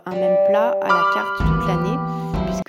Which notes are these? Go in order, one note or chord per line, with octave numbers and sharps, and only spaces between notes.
G3 D5
B5 D6 F6
E3 A#3 B3
G4
F3 F#3 E4 C5